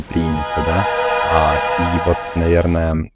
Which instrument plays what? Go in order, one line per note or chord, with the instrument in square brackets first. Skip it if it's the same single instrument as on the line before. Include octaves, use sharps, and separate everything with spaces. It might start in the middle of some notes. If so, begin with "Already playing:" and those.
[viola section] B4 D#5 F5 G#5 A#5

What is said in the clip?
принято, да. А, и вот, наверное,